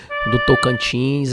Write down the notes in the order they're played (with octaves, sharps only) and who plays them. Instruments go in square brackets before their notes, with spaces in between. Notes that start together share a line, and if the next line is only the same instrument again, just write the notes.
[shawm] D5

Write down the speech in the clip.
do Tocantins.